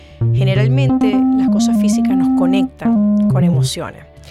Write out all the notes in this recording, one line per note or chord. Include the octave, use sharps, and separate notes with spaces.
A#2
C3
C3
C4
C4
C4
G#3
A#3
G#3
A#3
C4
A#3
G#3
C3
F3
C3